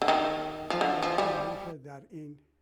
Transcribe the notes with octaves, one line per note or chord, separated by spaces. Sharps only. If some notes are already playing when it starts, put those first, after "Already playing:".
D3
D#3
F3
D3
F3
G3